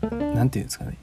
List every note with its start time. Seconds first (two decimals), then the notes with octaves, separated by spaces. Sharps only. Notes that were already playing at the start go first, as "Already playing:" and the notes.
0.03 A3
0.12 A#3
0.20 D4